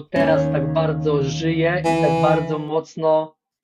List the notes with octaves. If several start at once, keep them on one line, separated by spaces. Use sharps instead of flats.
D#2 C#4
E3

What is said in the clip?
teraz tak bardzo żyję i tak bardzo mocno